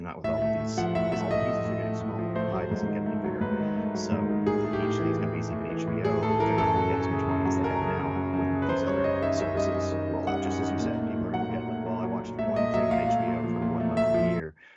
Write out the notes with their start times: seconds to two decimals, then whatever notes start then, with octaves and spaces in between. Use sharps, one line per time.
0.24 A2 E5
0.42 A3
0.60 A2
0.78 F3 F#5
0.95 A2 E5
1.12 A3 E5
1.30 A2 D#5
1.48 F3
1.65 A2
1.83 A3
2.00 A2
2.19 F3
2.35 A3 C5
2.53 F#3
2.71 G#2
2.88 D#3
3.06 A3
3.24 F#3
3.41 G#2 B4
3.59 D#3
3.76 A3
3.94 F#3
4.12 G#2
4.29 D#3
4.47 A2 G#4
4.64 A3
4.73 G4
4.82 A2
5.00 E3
5.17 A2
5.35 A3
5.52 A2
5.70 E3
5.87 A2
6.05 A3 G#4
6.23 A2 A4
6.40 E3 A#4
6.57 F#2 A4
6.76 F#3
6.93 F#2
7.11 C#3
7.29 F#2
7.45 F#3
7.64 F#2 A#4
7.81 C#3
7.99 F#2
8.16 F#3
8.33 F#2
8.52 C#3
8.62 B4
8.69 F#2 C5
8.87 G3 C#5
9.04 F#2 D#5
9.22 D#3 E5
9.40 F#2 E5
9.57 G3 D#5
9.74 F#2
9.92 D#3
10.09 F#2
10.27 G3 F#5
10.45 F#2
10.62 D#3
10.80 A#2
10.97 A3
11.16 A#2
11.33 F#3 F#5
11.50 A#2
11.69 A3
11.86 A#2
12.03 F#3
12.21 A#2
12.39 A3 E5
12.56 A#2 D#5
12.74 F#3 E5
12.91 A#2 F5
13.09 A3
13.27 A#2
13.44 F3
13.62 A#2
13.80 A3
13.96 A#2 E5
14.14 F3